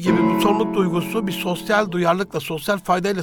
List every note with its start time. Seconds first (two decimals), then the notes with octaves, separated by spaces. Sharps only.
0.06 C#3 F#3 A3 E4 F#4 C5